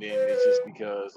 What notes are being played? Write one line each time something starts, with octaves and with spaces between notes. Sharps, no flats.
C5
C5
B4